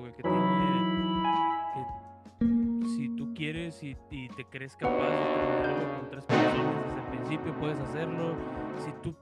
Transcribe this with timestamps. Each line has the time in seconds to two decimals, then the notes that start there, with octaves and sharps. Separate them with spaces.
0.24 E3 F#3 D#4 E4 B5
1.24 G#5
2.41 A#3
4.83 D#2 B2 B3 D4 F#4 B4 F#5
5.64 C#3 G6
6.29 B2 D3 A3 C4 D#4 F#4